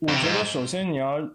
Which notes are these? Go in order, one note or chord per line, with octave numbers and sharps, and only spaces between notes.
F2
C3
G#2